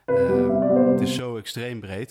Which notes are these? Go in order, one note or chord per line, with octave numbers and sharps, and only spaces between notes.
C3 B4
G3 B3
C3 E5
D5
G3 B3
C5
C3